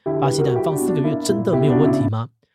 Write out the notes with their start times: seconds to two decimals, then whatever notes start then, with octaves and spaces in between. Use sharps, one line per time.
0.06 D3 E4 G4
0.23 G4 B4
0.30 G3
0.38 F#4 A#4
0.55 G3 E4 G4
0.71 D4 F#4
0.79 B2
0.88 D4
1.04 A#3 E4
1.28 A#2 E4
1.52 B3 E4 G4
1.68 D4 F#4
1.77 C#3
1.85 E4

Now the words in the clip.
巴西蛋放四个月真的没有问题吗？